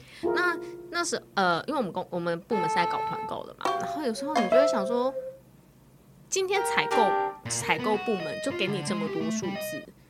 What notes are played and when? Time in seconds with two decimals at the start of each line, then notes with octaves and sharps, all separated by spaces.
0.23 E4 F4 G#4 A#4
2.52 A4
3.65 F#4 G4 F5
4.16 C#5
4.36 A#3 C#5 D#5 F5
4.52 C5 E5
6.55 G4 A#4
6.91 C4 D4 G4 A#4
7.46 A#2
7.62 A#4
7.79 B3
7.94 F#4
8.20 D#5
8.51 F4
8.67 D3
8.87 G#3
9.07 G4
9.21 A3
9.43 G3
9.55 D#5